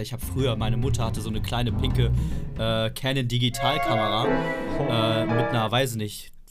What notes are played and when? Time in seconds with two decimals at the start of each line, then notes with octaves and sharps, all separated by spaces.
0.23 F2
0.39 C3
0.60 B2
0.82 D1
1.01 F#2
1.16 F2
1.37 G1
1.69 E1
1.90 B1
2.17 D#3
2.31 C#3
2.56 F3
3.55 C#5 F5
3.85 E4 F#5
4.22 E3 C4 E4 A4 B4
4.63 G2 D#3 E4
5.29 A#4 D5 G#5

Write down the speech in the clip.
Ich habe früher, meine Mutter hatte so eine kleine pinke äh, Canon Digitalkamera Oh. äh, mit einer, weiß nicht,